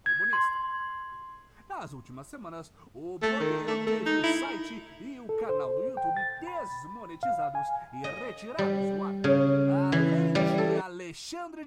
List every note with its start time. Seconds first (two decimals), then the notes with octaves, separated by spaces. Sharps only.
0.06 G#6
0.33 C6
3.22 A3
3.40 D#3
3.68 A3
3.87 A3
4.06 D#4
4.23 E4
5.29 A4
5.49 C5
5.97 G5
6.17 A6
6.47 B5
7.23 F5
7.55 G#5
8.04 D#5
8.59 G3
9.24 C#3
9.92 E3
10.35 G3
10.58 A4